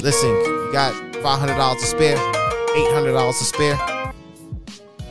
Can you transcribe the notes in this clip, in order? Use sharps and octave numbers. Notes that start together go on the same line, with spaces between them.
A#3 A#4 C#5
D#4
F#4
A#3
F4 A#4
A#3
A#4
F4 C5
C5 D#5
A#3 A#4
A#4
F#4
F#4
C4 C5
C5
F5
C4 C5 D#5